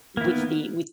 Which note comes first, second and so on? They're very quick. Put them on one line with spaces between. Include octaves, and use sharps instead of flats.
A#3 E4 D#3 B3